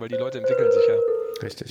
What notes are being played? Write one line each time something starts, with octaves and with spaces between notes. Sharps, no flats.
C5
C5
B4
A#4
B4
A#4
A4